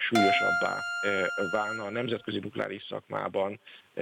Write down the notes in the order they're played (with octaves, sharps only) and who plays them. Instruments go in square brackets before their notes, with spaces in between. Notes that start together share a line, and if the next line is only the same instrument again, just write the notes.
[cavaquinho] F5 [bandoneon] F6